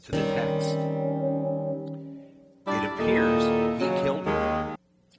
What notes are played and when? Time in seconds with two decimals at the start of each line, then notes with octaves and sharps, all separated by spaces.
0.13 D#3 G3 C4 C#4
2.67 G3 D4 E4 D5
2.99 D#2 A#2 D#4 E4 A4 D#5
3.81 C#3 F#3
4.26 D#2 D#3 G#3